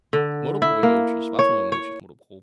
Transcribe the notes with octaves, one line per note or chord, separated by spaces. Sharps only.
D3
E4
A#3
C#5
C#5